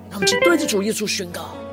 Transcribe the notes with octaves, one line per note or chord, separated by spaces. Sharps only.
G4
B4
C5
D4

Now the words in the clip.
让我们去对着主耶稣宣告：